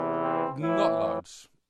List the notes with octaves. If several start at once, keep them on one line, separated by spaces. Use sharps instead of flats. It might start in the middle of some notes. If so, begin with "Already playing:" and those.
Already playing: E2 C3 E3
C4
A2 E3 E4